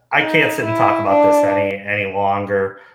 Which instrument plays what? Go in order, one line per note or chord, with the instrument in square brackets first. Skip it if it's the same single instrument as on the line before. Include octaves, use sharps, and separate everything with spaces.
[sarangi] D#4
E4
D4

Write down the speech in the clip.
I can't sit and talk about this any any longer.